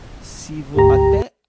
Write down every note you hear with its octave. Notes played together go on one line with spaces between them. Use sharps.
G#1 D2 G4 A#5